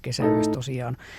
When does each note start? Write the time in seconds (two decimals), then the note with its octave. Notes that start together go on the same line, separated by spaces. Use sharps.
0.20 A2 A3 D#4 A4